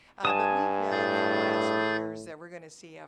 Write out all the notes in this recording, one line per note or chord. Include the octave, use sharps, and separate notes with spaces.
G2 G#5 A5 D#6
A2 G#4 G6 A6